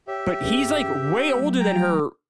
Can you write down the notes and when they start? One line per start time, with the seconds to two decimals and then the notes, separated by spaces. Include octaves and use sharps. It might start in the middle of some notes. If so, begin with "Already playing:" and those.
0.08 G4 C#5 E5
0.40 C#4 G#4 B4
0.57 G2
1.35 F#3 A3
1.60 G5 A#5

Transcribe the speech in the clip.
but he's like way older than her.